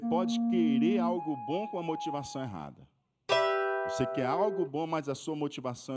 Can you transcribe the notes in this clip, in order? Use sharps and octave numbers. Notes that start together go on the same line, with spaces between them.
A#3
G#5
G4 B4 E5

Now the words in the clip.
pode querer algo bom com a motivação errada. Você quer algo bom, mas a sua motivação